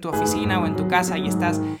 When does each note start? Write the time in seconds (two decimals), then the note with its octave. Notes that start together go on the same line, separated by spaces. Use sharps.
0.13 G#2 G#4 B4
0.28 G#2
0.44 G#2
0.60 F#3
0.76 F#3
0.91 F#3
1.08 F#3
1.23 G#2
1.40 D#3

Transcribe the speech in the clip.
tu oficina o en tu casa y estás